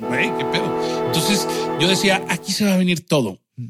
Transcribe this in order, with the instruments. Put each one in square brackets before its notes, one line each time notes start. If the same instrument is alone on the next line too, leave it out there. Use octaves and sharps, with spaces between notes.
[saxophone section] B2 E3 A4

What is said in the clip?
Güey, qué pedo. Entonces yo decía, aquí se va a venir todo.